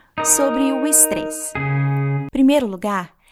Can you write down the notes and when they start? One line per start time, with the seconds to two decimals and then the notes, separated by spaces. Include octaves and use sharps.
0.18 D#4 A#4 D#6
1.55 C#3 G#4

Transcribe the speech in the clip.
sobre o estresse. Em primeiro lugar,